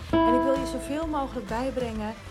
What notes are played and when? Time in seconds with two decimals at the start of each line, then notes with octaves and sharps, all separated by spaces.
0.13 E4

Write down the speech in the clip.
en ik wil je zoveel mogelijk bijbrengen